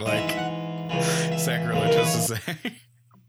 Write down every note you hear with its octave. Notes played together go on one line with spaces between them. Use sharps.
G#2 E3 D#5
E5
E5
F#5
C#2 C#3 E3
E5
D#2 C#3 E3
A#4
B4
C#5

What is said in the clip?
like sacrilegious to say?